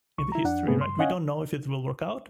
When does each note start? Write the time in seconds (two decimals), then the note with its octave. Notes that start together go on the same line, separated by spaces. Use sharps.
0.18 C2 C#6
0.32 E4 A#5
0.44 F2 D4 F#5
0.67 G#2 C3 A3 B3 G#4
0.80 G2 C6
0.99 C#4 C#5 D#5 F5 F#5 G#5